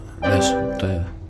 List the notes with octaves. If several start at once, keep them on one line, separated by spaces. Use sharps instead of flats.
G3 C4 B4 D5 G5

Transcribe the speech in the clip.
vieš, to je